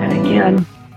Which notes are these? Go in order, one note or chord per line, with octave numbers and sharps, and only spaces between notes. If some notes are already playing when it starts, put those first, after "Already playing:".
Already playing: A2 E3 G3 B3
D4
D4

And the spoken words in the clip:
And again,